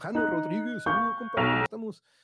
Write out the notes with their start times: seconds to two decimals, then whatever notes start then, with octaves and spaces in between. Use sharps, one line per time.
0.15 D#4 F#6
0.86 F5 C#6 G6
1.37 B1 F7